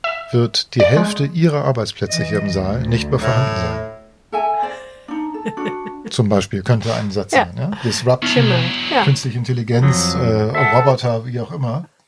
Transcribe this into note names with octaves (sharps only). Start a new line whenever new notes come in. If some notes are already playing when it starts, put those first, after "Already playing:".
E5
D5
G#3
E3 D#5
D2
A2
A4 E5 G#5
C5 D5
D4 D#4
A4
D4 F#4
E2 F#3 B3 E4
F2 F3 F#3
A4 E5 F#5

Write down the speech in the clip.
wird die Hälfte Ihrer Arbeitsplätze hier im Saal nicht mehr vorhanden sein. Zum Beispiel könnte ein Satz ja. sein. Ja? Disruption, genau. ja. künstliche Intelligenz, äh, Roboter, wie auch immer.